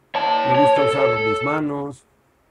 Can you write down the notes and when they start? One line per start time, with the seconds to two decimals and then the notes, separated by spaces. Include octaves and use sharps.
0.15 C#5 A5
0.55 C#5
0.77 A4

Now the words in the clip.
Me gusta usar mis manos,